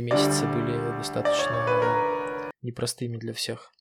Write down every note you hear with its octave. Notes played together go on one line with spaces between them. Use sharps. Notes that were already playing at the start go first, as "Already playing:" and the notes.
D2 D3 G3 D5
D5
C#5
C#5
B4
A#4